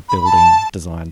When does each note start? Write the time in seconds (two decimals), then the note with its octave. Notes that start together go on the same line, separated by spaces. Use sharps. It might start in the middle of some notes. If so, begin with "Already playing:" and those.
0.09 B5
0.25 A5